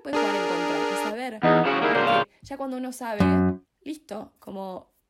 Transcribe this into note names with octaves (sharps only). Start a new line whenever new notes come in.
D4 G#4 A#4
E2 B3 D#4 G#4
C#3 F3 F#4
D#3 G3 A#3 E4 G#4
C#3 A#3 D4 F#4 C5
A#2 D4 F5
F#2